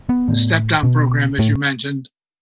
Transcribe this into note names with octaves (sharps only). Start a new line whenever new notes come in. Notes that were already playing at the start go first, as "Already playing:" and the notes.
B3
A2
B2
A2 A3